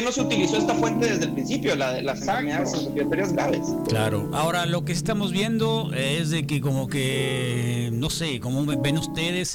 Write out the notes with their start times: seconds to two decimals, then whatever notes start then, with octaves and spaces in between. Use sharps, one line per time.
0.18 C#3 C#4 D#4
0.38 E3 D4 E4
0.58 G#3 D#4 F4
0.77 C#3 D#4 F4
0.96 C#3 A#3 C4
1.15 E3
1.35 G#3
1.55 C#3
1.75 C#3
1.93 E3
2.12 G#3
2.32 C#3
2.51 C#3 C4 D4
2.71 E3
2.77 C#4 D#4
2.90 G#3
3.03 D4 E4
3.09 C#3
3.29 D3 D4 E4
3.49 F3 D4 E4
3.67 A#3 E4 F#4
3.87 D3 A4 B4
4.07 D3
4.26 F3
4.45 A#3
4.65 D3
4.84 D3
5.04 F3
5.22 A#3
5.42 D3
5.61 D3
5.81 F3
6.00 A#3
6.20 D3
6.39 C#3
6.58 E3
6.77 G3
6.97 A#3
7.12 A4
7.16 C#3 F#4 G#4
7.36 E3
7.55 G3
7.75 A#3
7.94 C#3
8.14 E3
8.33 G3
8.53 A#3
8.71 C#3 C#4 D#4
8.91 E3
9.10 G3